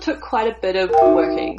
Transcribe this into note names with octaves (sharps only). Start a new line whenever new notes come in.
D#4 F#4 A#4 E5 G5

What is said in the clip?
took quite a bit of working.